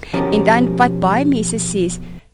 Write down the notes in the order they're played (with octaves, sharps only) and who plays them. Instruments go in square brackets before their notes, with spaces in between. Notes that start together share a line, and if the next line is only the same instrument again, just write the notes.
[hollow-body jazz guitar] B2 F3 C#4 G4 A#4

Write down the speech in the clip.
En dan wat baie mense sê is